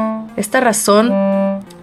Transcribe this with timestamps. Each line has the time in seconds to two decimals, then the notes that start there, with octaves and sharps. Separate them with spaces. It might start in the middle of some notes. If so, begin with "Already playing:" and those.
Already playing: A3
1.04 G3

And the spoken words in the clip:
Esta razón